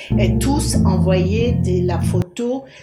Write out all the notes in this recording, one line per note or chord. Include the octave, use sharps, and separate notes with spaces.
C2 A#2 A3
F2 E3 A3 C4
F2 C3 F3 A#3
A2 E3 A3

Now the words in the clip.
et tous envoyé de la photo